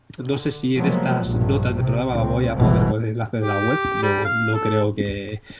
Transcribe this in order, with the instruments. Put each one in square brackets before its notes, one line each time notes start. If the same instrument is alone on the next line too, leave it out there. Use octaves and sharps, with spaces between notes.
[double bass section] D3
C3 F3 F#3 G#3 A#3 B3
A#1 G2
C3
C#2 B2 C4
G1 C#2 G#2 B2 E3
[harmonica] G4
G3
F5
A4